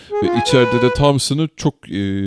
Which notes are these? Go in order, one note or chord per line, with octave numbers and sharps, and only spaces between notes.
G#4
F4
G#5
B4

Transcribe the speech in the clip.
ve içeride de Thompson'ı çok e,